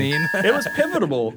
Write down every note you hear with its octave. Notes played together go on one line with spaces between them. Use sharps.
A#5 G#6 A6